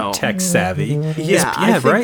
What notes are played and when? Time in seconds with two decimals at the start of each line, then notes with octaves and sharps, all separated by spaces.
0.21 G#3
0.34 F#3
0.48 F3
0.74 D3
0.87 D3
1.02 D#3
1.15 D#3
1.28 F3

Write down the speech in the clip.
aren't tech savvy. His- Yeah, I think right.